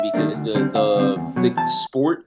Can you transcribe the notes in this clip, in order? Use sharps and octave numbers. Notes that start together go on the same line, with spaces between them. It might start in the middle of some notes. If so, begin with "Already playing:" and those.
Already playing: E5
D#3 G3 A#3 D4
D2
D3 G3 C4
D2 F5
D3 G3 C4
E2
B2 F#3
E2 A5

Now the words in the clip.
because the the the sport